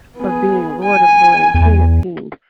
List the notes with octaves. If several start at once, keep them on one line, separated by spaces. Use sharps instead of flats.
B3 G#4
G#5
E2